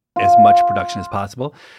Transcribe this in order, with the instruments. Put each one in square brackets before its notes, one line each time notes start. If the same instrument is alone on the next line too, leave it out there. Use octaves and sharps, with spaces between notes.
[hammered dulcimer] F4